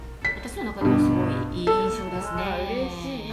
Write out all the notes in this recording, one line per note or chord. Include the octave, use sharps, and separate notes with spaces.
B6
G2 B2
A4